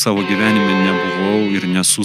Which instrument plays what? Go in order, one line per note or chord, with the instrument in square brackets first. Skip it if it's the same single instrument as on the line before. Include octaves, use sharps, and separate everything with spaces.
[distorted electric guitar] F#3 [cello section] F#4 A4 [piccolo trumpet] C5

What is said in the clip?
savo gyvenime nebuvau ir nesu